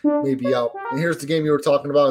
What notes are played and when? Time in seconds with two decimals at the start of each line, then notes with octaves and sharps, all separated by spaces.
0.04 D4
0.44 C#5
0.74 G4
0.85 A#4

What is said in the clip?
may be out. And here's the game you were talking about.